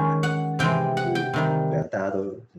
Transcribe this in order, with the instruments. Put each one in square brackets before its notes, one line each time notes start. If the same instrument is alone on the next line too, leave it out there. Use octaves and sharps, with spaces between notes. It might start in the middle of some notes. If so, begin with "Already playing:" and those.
Already playing: [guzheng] D#3 G#3 C#4
F#5
C3 E3 G#3 C4 G5
F#5
G5
C3 D#3 G3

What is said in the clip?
就是对啊，大家都